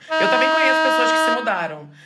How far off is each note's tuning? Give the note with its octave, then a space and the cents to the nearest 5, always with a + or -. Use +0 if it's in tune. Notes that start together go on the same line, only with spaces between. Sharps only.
D#4 +35